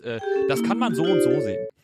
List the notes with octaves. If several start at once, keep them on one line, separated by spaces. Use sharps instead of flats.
G4 G#4 G5
C#4 G4 A4
A#3 E4
F#4 G4
D#4 F4 G4 C5 D5
A4 C#5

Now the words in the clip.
Äh, das kann man so und so sehen.